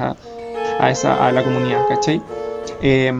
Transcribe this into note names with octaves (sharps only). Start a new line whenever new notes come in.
A#3
A4 G#5
A4 C5
F2
G#4
A#2 A4